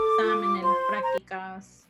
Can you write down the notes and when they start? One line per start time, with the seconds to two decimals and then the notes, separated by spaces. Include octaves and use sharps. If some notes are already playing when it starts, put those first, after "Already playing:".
Already playing: A4 D6
0.21 F4
0.62 C5 C6
1.03 A#5